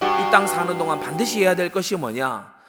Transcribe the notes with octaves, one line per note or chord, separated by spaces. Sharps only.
G2 F#4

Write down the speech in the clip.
이 땅 사는 동안 반드시 해야 될 것이 뭐냐?